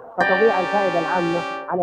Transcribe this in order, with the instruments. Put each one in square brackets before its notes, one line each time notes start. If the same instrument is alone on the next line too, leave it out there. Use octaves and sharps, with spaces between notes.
[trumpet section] C#4 G4 [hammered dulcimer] D5 G5 A#5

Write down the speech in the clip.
فتضيع الفائدة العامة على